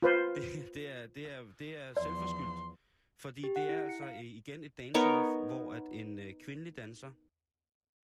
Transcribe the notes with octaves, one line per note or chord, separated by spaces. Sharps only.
F4 B4 C5
E2 F3 D5 C6
G4
F#5
E4
C#7
F5
B3 D#4 A#4 C#5